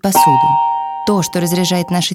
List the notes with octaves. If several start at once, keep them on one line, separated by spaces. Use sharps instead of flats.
G5 A#5